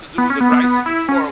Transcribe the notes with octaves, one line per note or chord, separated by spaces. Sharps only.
B3
C#4
B3
B3
B3
E4
C#4